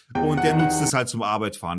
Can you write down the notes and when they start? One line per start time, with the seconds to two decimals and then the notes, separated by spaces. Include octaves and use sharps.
0.15 E2 G5
0.37 F#5
0.48 D#3
0.59 F#5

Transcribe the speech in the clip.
Und der nutzt es halt zum Arbeitfahren.